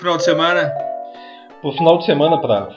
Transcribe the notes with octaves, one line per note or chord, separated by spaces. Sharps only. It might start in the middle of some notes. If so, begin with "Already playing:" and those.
C5
D5
D5
E5
F5
G#5
G#5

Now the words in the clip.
final de semana? Pro final de semana, para